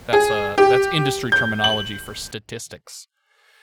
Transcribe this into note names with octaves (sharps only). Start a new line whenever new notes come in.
G#4
G4
G6
F#7